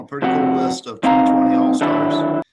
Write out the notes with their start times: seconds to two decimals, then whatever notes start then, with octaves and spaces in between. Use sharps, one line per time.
0.22 F2 C3 F#4
1.03 B1 C4 D#4 F5 A5 A#5
1.81 D3 D#3 F#3 D4 E4